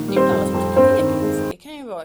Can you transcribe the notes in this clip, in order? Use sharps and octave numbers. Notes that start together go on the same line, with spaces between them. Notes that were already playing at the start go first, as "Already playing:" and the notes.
Already playing: A#1 D#3
G3
C4 C5
F2
F2
G2 C4 C5
D#3
G#3